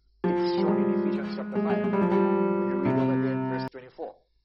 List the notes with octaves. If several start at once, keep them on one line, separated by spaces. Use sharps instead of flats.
F3
G3
G#3
G#3
G#3
G#3
G3
F3
G3
C3